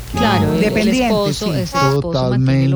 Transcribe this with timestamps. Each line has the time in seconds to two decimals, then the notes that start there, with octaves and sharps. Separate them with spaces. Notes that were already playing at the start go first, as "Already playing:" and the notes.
0.14 F#3 A3 G#4
1.74 C#4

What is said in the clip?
Que Claro, el, el Dependiente, esposo sí. es el esposo el Totalmente.